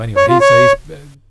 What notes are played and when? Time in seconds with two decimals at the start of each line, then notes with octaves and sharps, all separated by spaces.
0.17 C#5
0.29 F4
0.41 C#5